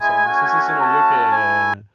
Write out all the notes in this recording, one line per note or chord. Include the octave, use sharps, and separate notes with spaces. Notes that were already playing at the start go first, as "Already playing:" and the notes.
Already playing: G#3 E4 G#5
A3 C#4 F#4
A5
A3 E4 G#5